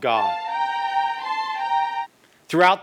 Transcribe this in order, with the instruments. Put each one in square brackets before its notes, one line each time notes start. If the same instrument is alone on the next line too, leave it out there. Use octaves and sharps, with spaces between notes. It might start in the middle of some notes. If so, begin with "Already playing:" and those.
[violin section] F5 A5
G5 A#5
A5 C6
G5 A#5